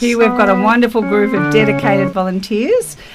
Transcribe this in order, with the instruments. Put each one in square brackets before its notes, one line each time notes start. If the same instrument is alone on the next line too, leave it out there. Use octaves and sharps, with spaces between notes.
[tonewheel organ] B3
C#4
C4
D3 D4
C#3 C#4
C#3 C#4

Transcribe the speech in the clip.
Here we've got a wonderful group of dedicated volunteers